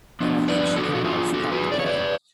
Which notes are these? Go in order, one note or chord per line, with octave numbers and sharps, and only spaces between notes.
F3 B3 D4
B4 D5
F#4 A4
F#4
F4 G#4
F#4 A4
G#4 B4
D5
C#5
B4 D5